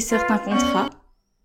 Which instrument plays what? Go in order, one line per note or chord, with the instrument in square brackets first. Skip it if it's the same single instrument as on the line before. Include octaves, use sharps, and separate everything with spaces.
[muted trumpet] F4 [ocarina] B4
[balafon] B3 [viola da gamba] C#4 [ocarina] D5 [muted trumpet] C#6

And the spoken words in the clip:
certains contrats,